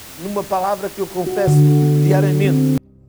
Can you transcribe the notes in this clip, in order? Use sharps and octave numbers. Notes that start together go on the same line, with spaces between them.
F#4
D3
B3
C4